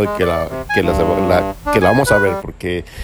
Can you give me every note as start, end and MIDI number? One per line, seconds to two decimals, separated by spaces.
0.04 0.17 56
0.22 0.43 74
0.49 0.62 48
0.70 0.78 80
0.82 1.51 43
1.66 1.77 62
1.81 2.01 80
2.06 2.25 71
2.25 2.40 55